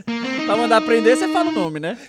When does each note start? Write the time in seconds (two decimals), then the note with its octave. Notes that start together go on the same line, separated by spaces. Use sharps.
0.08 A#3
0.24 C4
0.39 D#4
0.54 D#4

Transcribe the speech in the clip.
Pra mandar prender, você fala o nome, né?